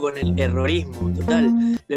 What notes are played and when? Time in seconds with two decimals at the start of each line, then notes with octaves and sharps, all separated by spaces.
0.22 F2
1.01 F2
1.28 A#3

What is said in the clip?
con el errorismo total. Lo